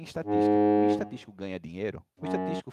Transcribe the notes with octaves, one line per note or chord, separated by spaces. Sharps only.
G#2
F#2